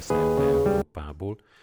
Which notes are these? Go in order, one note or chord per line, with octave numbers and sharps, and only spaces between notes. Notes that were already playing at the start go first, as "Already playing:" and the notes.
D#2 G#4 B4
C#3
G3